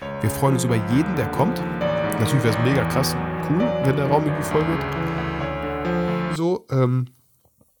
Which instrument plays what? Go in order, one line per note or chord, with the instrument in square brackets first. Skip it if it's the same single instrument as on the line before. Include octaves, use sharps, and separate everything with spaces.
[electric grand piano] C#2 C#5
C#3
F3
C#2
D#2
D3
F3
D#2
A1 D5
G#2
D#3
A1
E2
B2
F#3
E2
F#3 D5
F#2
D#3
G1
D2
C#3
E3
D2
D2 C#5
D3
F3
D2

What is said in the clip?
Wir freuen uns über jeden, der kommt. Natürlich wäre es mega krass cool, wenn der Raum irgendwie voll wird. So, ähm,